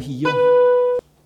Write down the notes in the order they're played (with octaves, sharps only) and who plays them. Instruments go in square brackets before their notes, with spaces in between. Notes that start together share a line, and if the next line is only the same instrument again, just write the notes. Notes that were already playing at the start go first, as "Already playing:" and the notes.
[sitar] B4